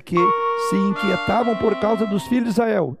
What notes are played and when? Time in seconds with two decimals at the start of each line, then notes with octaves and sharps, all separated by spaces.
0.17 A#4 C#6
0.92 D4 F5
1.40 C4 E5
2.18 A#5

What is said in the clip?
que se inquietavam por causa dos filhos de Israel.